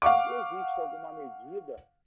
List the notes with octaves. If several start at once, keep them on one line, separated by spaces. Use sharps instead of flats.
F5 F#5 C#6 D6